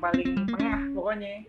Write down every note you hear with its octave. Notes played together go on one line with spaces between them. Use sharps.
C4
C4
G3
A#3
C#4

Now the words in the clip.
paling tengah pokoknya.